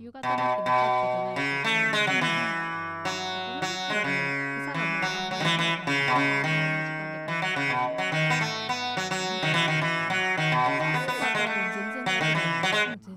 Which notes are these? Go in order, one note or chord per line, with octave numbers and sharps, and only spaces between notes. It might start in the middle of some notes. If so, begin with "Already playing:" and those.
B2
B2
B2
C#3
A3
G#3
F#3
E3
F#3
F#3
G#3
C#3
E3
F#3
F#3
D#3
E3
E3
C#3
B2
C#3
D#3
E3
F#3
C#3
B2
F#3
D#3
B3
A3
B3
F#3
F#3
D#3
E3
D#3
E3
F#3
D#3
B2
C#3
D#3
B3
B3
A3
G#3
A3
F#3
D#3
E3
F#3
G#3